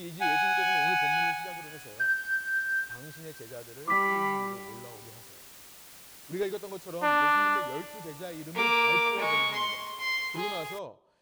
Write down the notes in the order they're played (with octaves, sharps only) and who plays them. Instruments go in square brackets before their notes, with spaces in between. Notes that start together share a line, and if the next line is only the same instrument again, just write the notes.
[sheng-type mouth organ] F#5 G#5
[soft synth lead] G6
[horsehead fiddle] G3 [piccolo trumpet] B5 [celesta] D6 B6
[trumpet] D4
[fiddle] A#3 D6
G#3 C#6
C6
C6
G#4